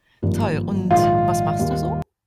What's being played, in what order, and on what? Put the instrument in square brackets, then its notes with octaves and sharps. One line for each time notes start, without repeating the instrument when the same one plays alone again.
[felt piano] G#1 G2 F3 A#3
[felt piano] A#1 G#2 D#3 [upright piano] F4
[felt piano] D#2 D#3 G3